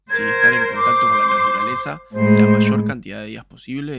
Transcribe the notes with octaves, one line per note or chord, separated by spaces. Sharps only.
A#4 C5 G#6
C5 D6
A2 G#3 C5